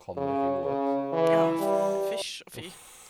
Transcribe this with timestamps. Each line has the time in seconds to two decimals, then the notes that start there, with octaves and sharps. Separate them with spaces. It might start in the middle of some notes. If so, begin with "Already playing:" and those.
0.17 C#3
0.65 C#3
1.12 E3
1.59 G3